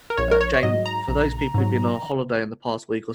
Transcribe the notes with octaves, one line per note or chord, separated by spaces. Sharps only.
A#4
A#1 C#5
A#4
C#5
C#5
G#2 F#3 D#5
A#5
A#1
G#2 F#3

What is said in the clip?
Uh, Jane, for those people who've been on a holiday in the past week or